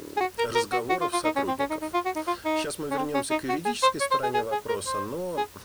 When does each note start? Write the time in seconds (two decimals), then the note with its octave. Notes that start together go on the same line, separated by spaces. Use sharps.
0.17 G#4
0.21 F#4
0.39 A#4
0.55 A#4
0.72 F#4
0.90 F#4
1.01 F4
1.13 F4
1.24 D#4
1.36 C#4
1.48 C4
1.59 C#4
1.70 D#4
1.82 D#4
1.94 F4
2.05 F#4
2.16 D#4
2.27 F4
2.45 D#4
2.91 C#4
2.97 C4
3.14 C#4
3.31 D#4
3.49 F#4
3.65 G#4
3.83 C5
4.00 C#5
4.11 C5
4.23 G#4
4.34 G#4
4.52 G#4
4.69 A#4
4.87 C5
5.37 G#4